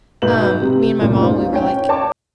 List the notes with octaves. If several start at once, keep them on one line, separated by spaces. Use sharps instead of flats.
G#2 B2 B4 E5 F#7
C3
C#2 A#2 F#3 A3
D#4 F4 C5
C#4 G5
C#5 A5 D6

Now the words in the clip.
Um, me and my mom, we were like